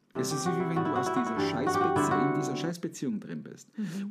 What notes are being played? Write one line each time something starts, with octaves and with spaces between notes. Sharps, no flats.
C3 E3 G3 E5
G4
F#4
E4
A2 G3 B3 F#4
E4
F#4
E4
F#4
E4
G2 E3 G3
F#4
G4
F#4
D3 G3 C4 E4
F#4